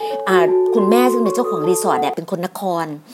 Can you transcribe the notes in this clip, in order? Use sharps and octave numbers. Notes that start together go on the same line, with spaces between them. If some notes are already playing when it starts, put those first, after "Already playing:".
Already playing: A4 G#5
C#5
F#4
F#4 A5
A4
C6
F#4
A4 C6
C#5 C#6
A4 D#6
A4 A5
A4
F#5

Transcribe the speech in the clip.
อคุณแม่ซึ่งเป็นเจ้าของรีสอร์ทเนี่ยเป็นคนนคร